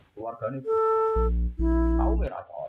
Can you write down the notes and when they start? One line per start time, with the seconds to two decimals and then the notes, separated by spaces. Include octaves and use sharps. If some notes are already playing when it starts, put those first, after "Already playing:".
0.66 A4
1.16 A#1
1.59 A#1 E4